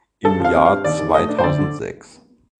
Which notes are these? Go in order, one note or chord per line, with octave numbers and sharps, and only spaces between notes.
G2 A4
F3 F5
C4
G2 F5
D#2 D5
D#3
A3 D#5
D4
C5
D2 D5
D3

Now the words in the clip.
im Jahr 2006.